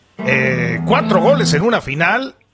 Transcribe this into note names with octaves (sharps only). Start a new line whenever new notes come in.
G3 A3
E2
E2
E2 A3
E2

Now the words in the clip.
eh, cuatro goles en una final,